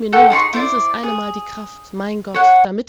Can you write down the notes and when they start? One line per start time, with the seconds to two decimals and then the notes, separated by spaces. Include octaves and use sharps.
0.12 A4 F#5 G5 C#6
0.30 D#4 G#4 C6 C#6
0.53 E4 C5 D5
1.03 G#4
2.34 C#5 F#5